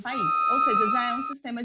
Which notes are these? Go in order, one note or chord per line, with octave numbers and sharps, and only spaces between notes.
D#6 E6